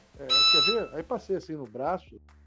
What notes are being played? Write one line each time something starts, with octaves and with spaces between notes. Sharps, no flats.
E6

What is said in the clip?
é, quer ver? Aí passei assim no braço,